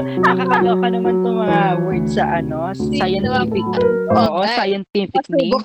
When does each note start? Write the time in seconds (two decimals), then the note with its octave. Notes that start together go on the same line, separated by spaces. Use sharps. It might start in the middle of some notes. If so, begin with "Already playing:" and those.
Already playing: C3 C#5
0.17 F#3
0.61 F#3
1.05 F#3
1.47 E3 C#5
1.91 D2
2.36 C3
2.79 D2
3.23 A2 B4
3.52 A4
3.66 F#3
3.77 B4
3.81 A#4
4.10 A2 C5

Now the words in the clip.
Nakakaloka naman itong mga words sa ano, scientific. Oo, oh, scientific name.